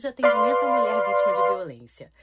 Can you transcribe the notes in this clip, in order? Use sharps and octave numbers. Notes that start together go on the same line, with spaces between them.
B4 D5 F5 C6